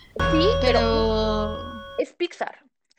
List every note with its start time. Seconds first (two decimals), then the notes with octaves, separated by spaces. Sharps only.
0.20 E1 E2 C4 C#5 F#6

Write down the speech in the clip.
sí, pero pero es Pixar.